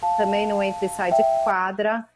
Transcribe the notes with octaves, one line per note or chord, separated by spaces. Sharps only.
F5 A5
E5 G5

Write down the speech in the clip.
também no Entre e Sai de Quadra.